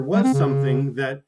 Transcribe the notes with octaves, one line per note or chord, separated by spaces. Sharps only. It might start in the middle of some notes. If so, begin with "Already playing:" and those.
G3
C4
C#3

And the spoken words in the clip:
was something that